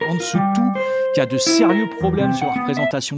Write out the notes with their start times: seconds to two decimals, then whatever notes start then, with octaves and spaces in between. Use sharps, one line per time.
0.01 A#4
0.20 F4
0.35 G3
0.75 C5
1.47 E4
1.70 A#4
2.01 E2
2.19 C3
2.42 F#5
2.56 B3
2.77 E5